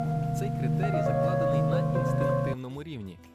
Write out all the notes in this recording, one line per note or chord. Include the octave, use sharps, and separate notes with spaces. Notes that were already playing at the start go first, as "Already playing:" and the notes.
Already playing: C3 D#3 A#3 F5
C3
D#3 A#3
F5
D#5
C3 C#5
C#5
D#3 A#3
C5
C3 C5
C#5
C5